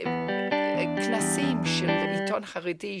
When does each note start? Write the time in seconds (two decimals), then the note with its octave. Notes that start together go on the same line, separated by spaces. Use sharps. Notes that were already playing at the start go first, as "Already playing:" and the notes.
0.06 E2 B3
0.28 G3
0.51 G3 D4
0.74 E2
0.97 G3
1.20 E2
1.43 E2
1.66 E3
1.88 G3 D4